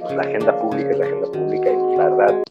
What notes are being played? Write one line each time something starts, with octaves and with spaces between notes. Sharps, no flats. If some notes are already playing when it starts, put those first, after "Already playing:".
Already playing: F3 A#3 D#4
C#3
F3 A#3 D4
C#3
F3 A#3 D4
D#3 F#4
G#3 C4 D#4
D#3
G#3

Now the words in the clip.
pues, la agenda pública es la agenda pública y pues la verdad